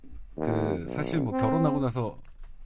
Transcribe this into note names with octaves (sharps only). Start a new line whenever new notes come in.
D#2
B1
C4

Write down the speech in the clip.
그 사실 뭐 결혼하고 나서